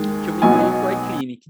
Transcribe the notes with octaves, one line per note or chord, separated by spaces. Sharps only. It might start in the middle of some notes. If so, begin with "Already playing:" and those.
Already playing: D#2 D#3 G#3
B1 B2 F#3 G#5